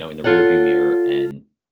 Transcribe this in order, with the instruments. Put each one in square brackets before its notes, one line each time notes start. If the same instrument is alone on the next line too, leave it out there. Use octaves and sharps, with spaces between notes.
[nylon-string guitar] F4 A4 C#5 F#5